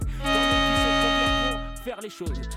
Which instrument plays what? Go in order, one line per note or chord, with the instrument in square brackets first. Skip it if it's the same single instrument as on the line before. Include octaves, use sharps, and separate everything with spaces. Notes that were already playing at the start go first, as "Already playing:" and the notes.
[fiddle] C#4 D#5